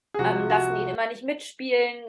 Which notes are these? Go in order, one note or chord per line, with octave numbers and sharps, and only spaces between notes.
G#4
C2 C3 F3 F#4
F#4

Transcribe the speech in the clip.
ähm, lassen ihn immer nicht mitspielen.